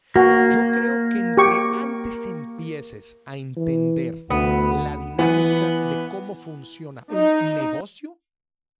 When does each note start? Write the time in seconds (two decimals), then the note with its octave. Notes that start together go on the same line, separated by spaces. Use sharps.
0.16 A#3 F#4
1.37 G4 C#6
3.57 E3
4.30 D2 D3 B3 F#5
5.19 E3 B3
7.14 D#4